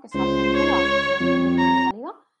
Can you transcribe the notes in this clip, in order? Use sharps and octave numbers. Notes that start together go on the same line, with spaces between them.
C#2 C5
C#5
F2
A#5